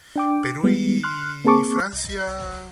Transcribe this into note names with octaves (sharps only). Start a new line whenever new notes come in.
D4 G5 D6
G3 G#3 B3
C6 F6 F#6
A#3 C4 G#4 A5 C#6 D6